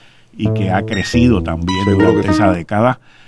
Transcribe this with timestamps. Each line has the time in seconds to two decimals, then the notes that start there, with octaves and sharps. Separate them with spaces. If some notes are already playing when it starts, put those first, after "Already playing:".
0.45 A2
0.93 A#6
1.14 E2
1.69 B5
2.00 A#4
2.28 D#4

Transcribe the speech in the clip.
y que ha crecido también durante esa década